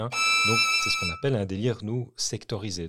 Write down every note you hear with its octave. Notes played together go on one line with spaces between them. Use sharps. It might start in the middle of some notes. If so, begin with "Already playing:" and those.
E6 D7